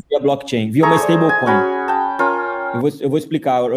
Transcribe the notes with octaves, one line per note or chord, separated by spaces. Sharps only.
A3 G#4 A#5 C#6
C5 D5
G#5
C#4 F#4 B5
G5 A5
C#4 F4 A#4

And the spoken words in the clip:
Via blockchain, via uma stablecoin. Eu vou, eu vou explicar,